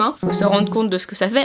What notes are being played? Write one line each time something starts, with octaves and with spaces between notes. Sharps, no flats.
F3 F#3 G#4